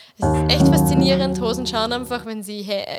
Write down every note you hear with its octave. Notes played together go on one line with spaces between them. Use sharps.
D#2
D#3 F#3 C#4
F#3